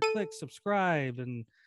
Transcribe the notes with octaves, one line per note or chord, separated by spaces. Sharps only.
A4 D#7